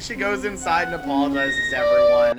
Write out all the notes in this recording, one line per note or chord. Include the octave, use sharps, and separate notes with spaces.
C4
F#5
C#4
A#6
D5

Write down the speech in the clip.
she goes inside and apologizes to everyone,